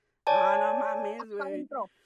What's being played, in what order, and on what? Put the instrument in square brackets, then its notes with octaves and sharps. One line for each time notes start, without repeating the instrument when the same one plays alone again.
[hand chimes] C#5 D5 G#5 A5